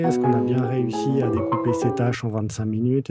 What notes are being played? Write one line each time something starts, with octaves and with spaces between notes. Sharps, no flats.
B2 F#4 F#5
G#4 G#5
G4 G5
A2
A2 G#4 G#5
A#2
E3 G4 G5
C#5 C#6
C5 C6
B4 B5
C#3 G4 G5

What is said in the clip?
Est-ce qu'on a bien réussi à découper ses tâches en 25 minutes?